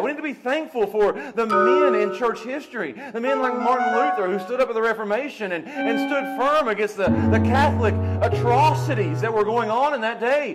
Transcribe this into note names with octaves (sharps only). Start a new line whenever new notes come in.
F#4 D5 A#5 D#6 E6
A4
B3
F5
F#5
C#5
C#4 G5
F#2 A2
B2 G#4